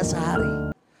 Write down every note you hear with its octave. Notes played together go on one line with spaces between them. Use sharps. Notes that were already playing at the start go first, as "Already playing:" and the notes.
Already playing: D#2 D3 F3 A#3 D#4
D2 D3 A3 D#4 F6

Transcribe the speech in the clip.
sehari.